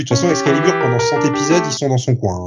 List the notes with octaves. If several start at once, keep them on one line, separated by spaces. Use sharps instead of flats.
C#4
G4
E3
G4
A#4
A#4
D4
G4
A3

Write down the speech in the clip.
De toute façon, Excalibur, pendant 100 épisodes, ils sont dans son coin.